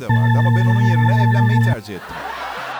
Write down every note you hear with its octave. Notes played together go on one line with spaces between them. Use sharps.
A#2 A5